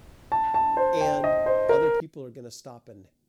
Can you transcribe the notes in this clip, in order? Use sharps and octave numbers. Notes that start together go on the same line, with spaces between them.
A5
A5
C5
G5
D#5
C5
A#4